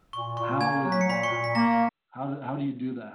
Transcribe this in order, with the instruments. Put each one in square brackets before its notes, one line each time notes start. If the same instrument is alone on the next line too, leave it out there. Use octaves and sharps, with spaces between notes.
[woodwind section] A#2 [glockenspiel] C#6
[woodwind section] A#2 [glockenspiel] C#6
[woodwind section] A#3 [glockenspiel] G#5 G#6
[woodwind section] F#3
[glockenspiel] B6
C#7
[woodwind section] A#2 [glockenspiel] B5 B6
[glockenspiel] C#6 C#7
[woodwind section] A#2
[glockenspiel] B6
[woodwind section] A#3 [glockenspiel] A#5 A#6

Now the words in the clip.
How is that? How do, how do you do that?